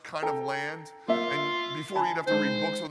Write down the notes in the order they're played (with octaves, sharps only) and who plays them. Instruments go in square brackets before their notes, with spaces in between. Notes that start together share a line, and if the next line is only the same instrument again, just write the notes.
[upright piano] A4 G5 A#5
[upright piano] A#3 E5 [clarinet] F4
[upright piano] G#5 A5 B5
[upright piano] D#3 G#3 [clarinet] C5